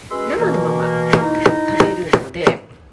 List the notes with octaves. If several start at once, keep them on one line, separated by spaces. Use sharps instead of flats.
G#3 C#4 F#4 B4 C6 E6
B2 E3 A#3
D#4 E4 A#5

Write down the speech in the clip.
生のまま食べるので、